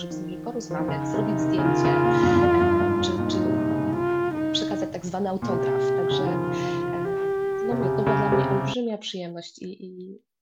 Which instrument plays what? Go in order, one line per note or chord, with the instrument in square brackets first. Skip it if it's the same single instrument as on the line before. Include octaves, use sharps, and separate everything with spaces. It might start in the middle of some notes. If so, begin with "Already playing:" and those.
Already playing: [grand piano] F3
D#3
F3
D#3
[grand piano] C#3 [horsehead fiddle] D#4
[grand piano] C3
D#3
C#3
[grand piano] D#3 [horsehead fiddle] F4
[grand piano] C#3
A#2
G2
G2
F2
G2
G#2
G#2
[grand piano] A#2 [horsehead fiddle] D#4
[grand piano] C3
C#3
[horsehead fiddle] F4
D#4
[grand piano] A#2
[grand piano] C3 [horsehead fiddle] G4
[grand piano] C#3
D#3
[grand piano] F3 [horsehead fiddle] F4
[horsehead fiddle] G4
[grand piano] C3
[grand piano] C#3 [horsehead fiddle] G4
[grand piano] C#3
C3